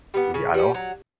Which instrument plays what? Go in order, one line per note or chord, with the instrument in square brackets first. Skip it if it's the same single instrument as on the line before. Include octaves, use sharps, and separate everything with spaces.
[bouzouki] G3 B3
C#3
G3 C#4
F#3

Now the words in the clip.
Je dis, alors?